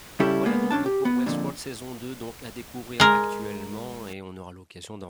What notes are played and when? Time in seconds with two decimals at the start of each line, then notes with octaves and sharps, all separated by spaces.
0.20 C#3 G3 C#4 E4 G4 A4
0.46 G#3 A#3 B3
0.71 B1 C#4 D4 A5
0.86 G4
1.05 B3
1.26 F2 A#2 D3
3.00 G#3 A#4